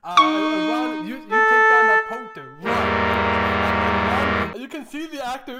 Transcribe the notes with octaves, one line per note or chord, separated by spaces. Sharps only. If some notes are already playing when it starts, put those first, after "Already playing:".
D#4 C#6
A4
E2 G#2 G3 A#3